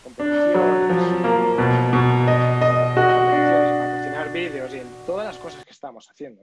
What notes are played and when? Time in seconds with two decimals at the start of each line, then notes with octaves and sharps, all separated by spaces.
0.20 D4
0.54 F#3
0.89 F3
1.24 A#3
1.58 B2
1.93 B2
2.28 D#5
2.61 D#5
2.97 F#4
3.32 D4